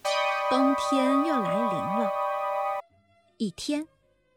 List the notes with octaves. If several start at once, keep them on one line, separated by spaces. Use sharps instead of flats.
D5 D#5 G5 B5 C#6 D#6